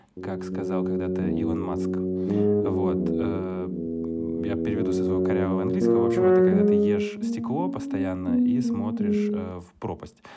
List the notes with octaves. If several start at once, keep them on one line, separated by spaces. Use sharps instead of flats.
F#2
F#2
E2
F#2
G#2
F#2
E2
F#2
E2
F#2
F#2
A#2
F#3
G#3
A#3
C#4
C#4
B3
A#3
G#3